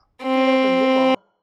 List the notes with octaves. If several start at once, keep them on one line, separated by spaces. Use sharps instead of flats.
C4